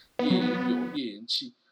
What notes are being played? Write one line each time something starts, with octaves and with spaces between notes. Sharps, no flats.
B3
F#3
B3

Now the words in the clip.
页岩油、页岩气